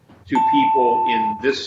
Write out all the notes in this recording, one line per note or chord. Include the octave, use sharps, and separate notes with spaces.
A5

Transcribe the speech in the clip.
to people in this